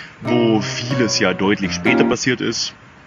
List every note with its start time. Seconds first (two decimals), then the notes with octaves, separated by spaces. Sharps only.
0.25 C3 D#4
0.91 B2 C#5
1.64 F2
1.85 A#3 C#4 D#4 F4 G4